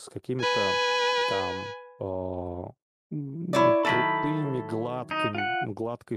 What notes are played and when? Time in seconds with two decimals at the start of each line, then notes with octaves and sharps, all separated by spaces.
0.41 B4 G#5
3.53 E4 C#5 D5
3.85 D#3 F#3 E4 A4 A5 B5
5.11 D#4
5.35 F4 F#5